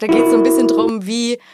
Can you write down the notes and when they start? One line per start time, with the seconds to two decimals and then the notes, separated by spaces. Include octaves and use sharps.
0.09 E4 F#4 A#4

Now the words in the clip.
Da geht es so ein bisschen drum, wie,